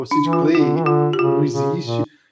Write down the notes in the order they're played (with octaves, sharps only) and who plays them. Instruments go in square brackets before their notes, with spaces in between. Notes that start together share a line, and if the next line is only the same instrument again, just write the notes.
[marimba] D4
[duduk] E3
[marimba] F4
[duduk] D3 [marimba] F4
[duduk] E3
[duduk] D3 [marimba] F4
[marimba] G4
[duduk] C#3 [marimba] F4
[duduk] C#3
A#2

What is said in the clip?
o Sid Clay não existe.